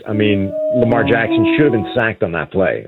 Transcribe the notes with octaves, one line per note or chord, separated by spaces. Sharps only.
D4
D#5
C#3
E4
F#4